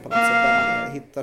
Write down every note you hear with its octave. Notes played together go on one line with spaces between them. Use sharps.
A#3 F5